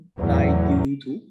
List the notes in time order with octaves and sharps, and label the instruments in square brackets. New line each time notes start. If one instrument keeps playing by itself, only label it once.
[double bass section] E2 A2 F#3